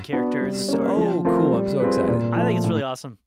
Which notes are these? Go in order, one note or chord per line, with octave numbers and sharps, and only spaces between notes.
B3 D4 F#4 B4
G3
A#3 C#4
F3
A3 C4 F4 A#4
G3
C4 F4 G#4 B4
A#2
F3 A3
A2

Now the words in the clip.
a character in the so story. yeah. cool! I'm so excited. I think it's really awesome.